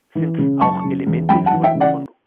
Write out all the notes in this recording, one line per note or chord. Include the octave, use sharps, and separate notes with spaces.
E3
C#3
F#1 A5 C#6
C#3
E2
F#2 G5 B5
F#5 A5
E3
E5 G5
C#3
D5 F#5